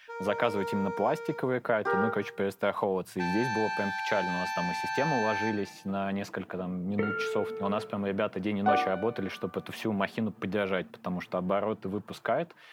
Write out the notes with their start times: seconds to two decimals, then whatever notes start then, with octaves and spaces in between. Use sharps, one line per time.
0.09 A#4
1.85 G4 A#4
3.19 G5 A5
6.99 A4 F6
8.66 D5 F#5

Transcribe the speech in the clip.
заказывать именно пластиковые карты, ну и, короче, перестраховываться. И здесь было прям печально. У нас там и системы уложились на несколько там, минут, часов. И у нас прям ребята день и ночь работали, чтобы эту всю махину поддержать, потому что обороты выпускает,